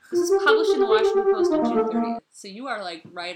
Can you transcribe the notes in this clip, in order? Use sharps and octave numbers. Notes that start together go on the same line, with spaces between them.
F4
G4
A4
G4
G4
A4
G4
G4
G4
F4
D#4
A#3
A3
A#3